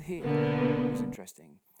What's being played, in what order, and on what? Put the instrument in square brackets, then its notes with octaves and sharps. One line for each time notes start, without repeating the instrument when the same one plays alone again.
[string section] B2 D3 A#3 B3